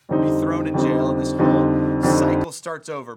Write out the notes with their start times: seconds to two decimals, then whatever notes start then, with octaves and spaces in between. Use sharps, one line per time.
0.09 F2 D3 G3 C4 D#4
0.74 F2 D3 G3 C4 D#4
1.38 F2 D3 G3 C4 D#4
2.03 F2 D3 G3 C4 D#4